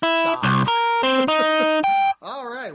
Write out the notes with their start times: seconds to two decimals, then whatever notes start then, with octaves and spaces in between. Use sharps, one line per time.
0.03 E4
0.43 C2
0.68 A#4
1.03 C4
1.28 D#4
1.84 G5